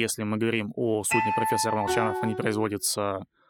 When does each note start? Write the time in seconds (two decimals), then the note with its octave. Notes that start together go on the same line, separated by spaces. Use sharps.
1.11 A5 B6 D#7 E7
1.87 F#4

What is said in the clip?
если мы говорим о судне профессор Молчанов, они производятся